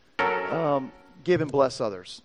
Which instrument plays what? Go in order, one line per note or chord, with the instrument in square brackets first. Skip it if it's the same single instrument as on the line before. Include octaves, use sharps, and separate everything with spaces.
[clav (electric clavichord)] F#3 C#4 A4 A#4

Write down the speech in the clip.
um, give and bless others.